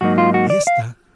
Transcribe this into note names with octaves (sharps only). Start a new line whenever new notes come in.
G#2 F#3 A#3 D#4 F#4
F4
F#4
D5
F5